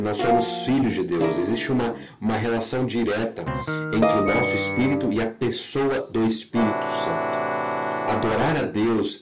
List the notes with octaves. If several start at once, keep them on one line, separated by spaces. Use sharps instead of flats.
F3 A#3 F4 F#4
C#2 D4 E4 G#4 A#4
C#2 B2 C4 C6
D#3 F6
E3 A#4 D#5 F5 D6
G2 C#7
A2 C3 E3 D4 E4 F#4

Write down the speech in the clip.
nós somos filhos de Deus. Existe uma, uma relação direta entre o nosso espírito e a pessoa do Espírito Santo. Adorar a Deus